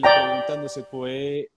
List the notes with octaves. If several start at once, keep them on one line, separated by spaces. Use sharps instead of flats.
D5 G5 A#5